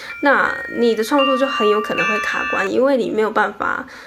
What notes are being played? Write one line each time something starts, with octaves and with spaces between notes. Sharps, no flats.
F6 D7
A#6
D6 F7
F#6 G6 A6 D7 E7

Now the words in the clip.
那你的创作就很有可能会卡关，因为你没有办法